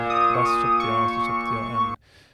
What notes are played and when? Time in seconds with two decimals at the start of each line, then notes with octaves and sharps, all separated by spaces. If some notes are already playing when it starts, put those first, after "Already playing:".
Already playing: A#2
0.10 D#6
0.34 C#6
0.46 D#6
0.80 C#6